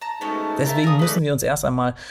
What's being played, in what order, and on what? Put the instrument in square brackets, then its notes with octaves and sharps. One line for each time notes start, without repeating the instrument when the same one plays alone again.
[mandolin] A5 A#5
[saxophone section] G#2 B2 A3 [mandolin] B3 C#4 A5
[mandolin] F4 A5 [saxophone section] A#4 E5
[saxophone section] C#3 [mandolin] A#4 D#6
[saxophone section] G#3 A3 [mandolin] E4 B4 D5